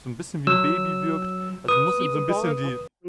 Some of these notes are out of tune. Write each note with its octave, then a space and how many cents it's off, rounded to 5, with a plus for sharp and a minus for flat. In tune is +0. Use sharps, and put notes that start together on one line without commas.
F#3 +0 E6 -5
B4 -10 D#6 +0